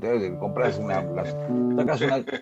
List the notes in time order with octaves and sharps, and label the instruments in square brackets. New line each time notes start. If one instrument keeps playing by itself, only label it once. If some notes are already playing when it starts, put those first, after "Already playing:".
[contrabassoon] D3
B2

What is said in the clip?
Te compras una, las- sacas una,